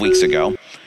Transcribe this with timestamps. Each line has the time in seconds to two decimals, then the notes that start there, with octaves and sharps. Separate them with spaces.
0.04 F#4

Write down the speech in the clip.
weeks ago.